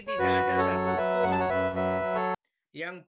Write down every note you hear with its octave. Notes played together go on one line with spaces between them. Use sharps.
C#5
F#2 F#4 B4
F#2
A4 C#5
F#3
F#5
F#3 B4 E5
F#2 F#5
A5
C#5 F#5
F#2 B4 E5
F#3 B4 E5
F#3
A4 C#5